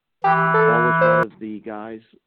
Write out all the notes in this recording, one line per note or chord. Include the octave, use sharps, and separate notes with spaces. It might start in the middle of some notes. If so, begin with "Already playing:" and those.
E3 G4
A4
C5